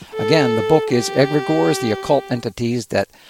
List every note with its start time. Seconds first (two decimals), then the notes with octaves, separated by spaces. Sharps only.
0.14 A4
0.92 G4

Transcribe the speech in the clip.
Again, the book is Egregores, the Occult Entities That